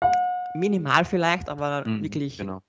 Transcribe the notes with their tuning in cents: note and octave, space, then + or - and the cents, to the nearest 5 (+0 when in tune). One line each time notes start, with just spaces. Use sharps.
F#5 -40